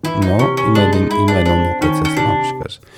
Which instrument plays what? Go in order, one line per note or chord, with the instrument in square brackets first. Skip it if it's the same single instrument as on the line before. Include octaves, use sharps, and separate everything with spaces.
[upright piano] E3 [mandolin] E4
[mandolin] D#4
[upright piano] C3 [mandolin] C#4
[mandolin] C#4
[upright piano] G#3 [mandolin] D4
[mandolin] D#4
[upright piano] G#3 [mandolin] E4
[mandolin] D4
[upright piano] C4 [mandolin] D4
[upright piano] D#3 [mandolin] C#4
[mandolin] C#4
[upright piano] C3 [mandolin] D4